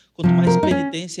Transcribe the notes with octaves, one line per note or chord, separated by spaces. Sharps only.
C3 F3
A#4
D#4
C#4